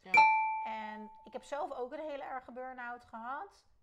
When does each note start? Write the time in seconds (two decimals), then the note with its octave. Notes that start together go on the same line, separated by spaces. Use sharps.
0.14 A5 D7